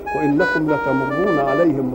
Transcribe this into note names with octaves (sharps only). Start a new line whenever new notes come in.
G#5
B4
A#4
D5
D5
D5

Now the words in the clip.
وإنكم لتمرون عليهم